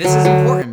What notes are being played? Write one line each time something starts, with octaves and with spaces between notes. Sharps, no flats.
D3 F#3
F#3